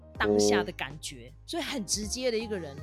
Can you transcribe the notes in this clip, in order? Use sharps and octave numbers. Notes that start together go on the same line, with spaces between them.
G#2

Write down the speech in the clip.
当下的感觉，所以很直接的一个人。